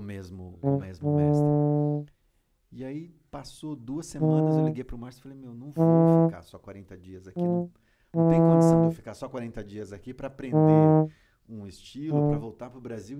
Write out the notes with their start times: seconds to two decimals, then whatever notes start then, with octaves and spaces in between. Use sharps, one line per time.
0.64 C#3
1.03 D3
4.21 D#3
5.78 E3
7.37 F3
8.16 E3
10.53 D#3
12.11 D3